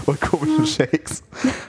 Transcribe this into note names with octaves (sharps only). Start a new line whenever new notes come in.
D#4